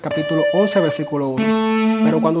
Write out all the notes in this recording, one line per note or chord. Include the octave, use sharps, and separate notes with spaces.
D5
A3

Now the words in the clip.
capítulo 11, versículo 1. Pero cuando